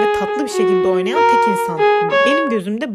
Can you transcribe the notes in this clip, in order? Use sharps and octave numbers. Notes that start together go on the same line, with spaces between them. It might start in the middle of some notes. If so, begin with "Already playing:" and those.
Already playing: G#4
F#4
A#4
G#4
C#5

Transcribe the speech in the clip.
ve tatlı bir şekilde oynayan tek insan. Benim gözümde